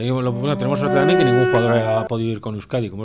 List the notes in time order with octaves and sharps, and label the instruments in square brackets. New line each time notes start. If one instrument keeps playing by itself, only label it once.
[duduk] G3
[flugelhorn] F#4
[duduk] A3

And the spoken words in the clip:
Y lo- bueno, tenemos suerte también que ningún jugador ha podido ir con Euskadi como